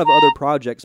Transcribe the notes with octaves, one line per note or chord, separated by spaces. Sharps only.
A#5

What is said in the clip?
of other projects,